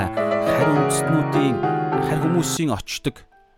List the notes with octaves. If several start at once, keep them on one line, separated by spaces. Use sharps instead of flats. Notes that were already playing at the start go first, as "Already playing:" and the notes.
Already playing: A2
G#3 D5 E5
D5 E5
E3 C#5 D#5
G#4 A#4
C#3 F#4 G#4
C#3
G#3 F4 G4
D#3 F#4 G#4
C3 G4 A4
C3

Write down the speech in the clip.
харь үндэстнүүдийн харь хүмүүсийн очдог